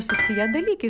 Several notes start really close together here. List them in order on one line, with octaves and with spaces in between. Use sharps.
G6 D7 B6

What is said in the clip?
susiję dalykai